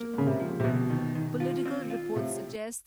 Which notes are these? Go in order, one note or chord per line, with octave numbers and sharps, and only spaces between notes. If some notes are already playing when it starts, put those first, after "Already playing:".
Already playing: A#3
G#2 C#3
C3
F3
C3
D2 B2
D#3
D#3
F4
C4
F4
A2 C3